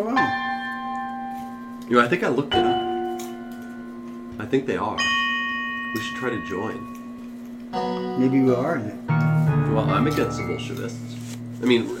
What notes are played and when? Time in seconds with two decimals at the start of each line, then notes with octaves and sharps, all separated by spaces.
0.16 G5 C6 A6
2.52 F4 F#5 F#7
4.98 C#6 A#6 D#7 F#7
7.73 F#3 B3 F#4
8.47 B1
9.08 A#2 D#3 A#3 C#6 F6 C#7
9.46 D2 D3 G#4 D#5 D#7
9.88 D6 E6 A#6 C7 E7
10.38 C7 C#7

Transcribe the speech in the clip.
around. You know, I think I looked it up. I think they are. We should try to join. Maybe we are in it. Well, I'm against the Bolshevists. I mean,